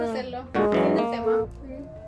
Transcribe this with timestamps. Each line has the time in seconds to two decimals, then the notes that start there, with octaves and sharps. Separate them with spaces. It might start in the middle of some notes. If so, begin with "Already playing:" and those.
0.55 A#2 D3 G#3 F#4
0.72 F#2 E3 F#3
0.98 A#3
1.24 A4